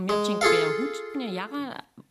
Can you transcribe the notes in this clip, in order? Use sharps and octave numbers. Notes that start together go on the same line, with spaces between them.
G#3
F4 G#4 A4 F5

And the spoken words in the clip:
Mirčink by huczbnie jara